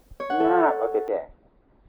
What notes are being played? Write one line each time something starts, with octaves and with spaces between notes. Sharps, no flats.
C#5
F#5
A4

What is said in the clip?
ยากเอาแต่แต่